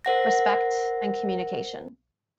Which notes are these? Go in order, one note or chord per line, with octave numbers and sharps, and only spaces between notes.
A#4 C5 F#5 A#6